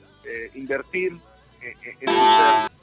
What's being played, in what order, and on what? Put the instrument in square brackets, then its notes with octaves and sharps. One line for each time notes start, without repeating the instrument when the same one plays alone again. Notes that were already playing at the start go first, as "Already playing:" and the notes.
[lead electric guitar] E4 A4 [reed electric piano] F4 G4 A5